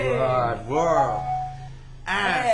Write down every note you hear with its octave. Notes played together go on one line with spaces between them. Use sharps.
F#5
E5
G#5
F#5